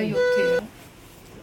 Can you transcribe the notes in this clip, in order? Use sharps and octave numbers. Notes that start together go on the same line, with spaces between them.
B4